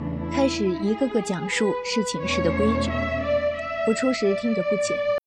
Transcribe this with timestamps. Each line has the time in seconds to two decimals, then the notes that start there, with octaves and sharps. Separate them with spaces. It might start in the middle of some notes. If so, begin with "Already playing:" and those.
Already playing: E2 C#3 E3 A3 D4
0.18 E4
0.86 G#4
1.53 B4
1.87 B4
2.21 E2 B2 A3 C#4 C#5
2.88 E5
3.23 D5
3.56 E5
4.25 D5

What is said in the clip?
开始一个个讲述侍寝时的规矩。我初时听着不解，